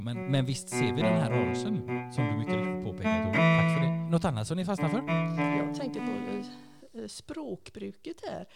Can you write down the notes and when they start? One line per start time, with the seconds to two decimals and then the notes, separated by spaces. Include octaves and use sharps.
0.14 F#3
0.72 B2
1.01 A2
1.30 B2
1.88 B2
2.17 D3
2.47 F#3
3.04 A3
3.33 E3
4.78 D3
5.07 E3
5.37 D3
5.95 B3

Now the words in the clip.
Men, men visst ser vi den här rörelsen nu, som du mycket riktigt påpekar Tove. Tack för det. Något annat som ni fastnar för? Jag tänker på eh, eh, språkbruket här.